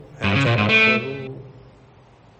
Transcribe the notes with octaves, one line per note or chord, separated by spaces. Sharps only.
G2
C#3
A#2
G#2
A3